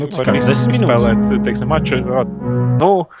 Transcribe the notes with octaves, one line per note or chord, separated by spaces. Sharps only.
B2 G#3 B3
C#2 B2 G#3
C#2 C#3 F#3
B2 F#3 B3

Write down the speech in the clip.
Nu, var izspēlēt, teiksim, mači ir ātrāk. Nu,